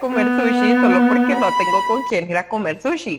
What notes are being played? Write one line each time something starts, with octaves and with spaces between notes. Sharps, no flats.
B3
B5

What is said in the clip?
comer sushi solo porque no tengo con quién ir a comer sushi?